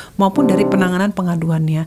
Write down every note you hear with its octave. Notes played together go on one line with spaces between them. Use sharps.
C3 E3 G3 C4 D4 D#4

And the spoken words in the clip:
maupun dari penanganan pengaduannya.